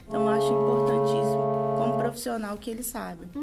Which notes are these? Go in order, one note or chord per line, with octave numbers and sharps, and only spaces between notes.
C#3 A3